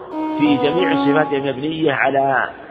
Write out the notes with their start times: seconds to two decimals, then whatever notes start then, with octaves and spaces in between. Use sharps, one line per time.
0.13 D#4
0.45 B3
0.78 C#4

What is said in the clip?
في جميع صفاتها مبنية على